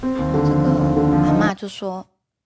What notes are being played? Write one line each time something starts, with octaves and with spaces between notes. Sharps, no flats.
C4
D#2
D3
F3
C4
D#2
D3
F3
D#4